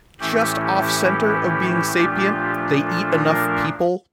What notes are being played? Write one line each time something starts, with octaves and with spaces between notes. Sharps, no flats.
A2 E3 A3 C#4 E4 G4
G4
A#2 F3 A3 D4 F4
A4
A#4